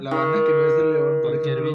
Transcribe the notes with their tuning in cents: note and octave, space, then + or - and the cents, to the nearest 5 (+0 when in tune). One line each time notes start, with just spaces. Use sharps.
D#3 +25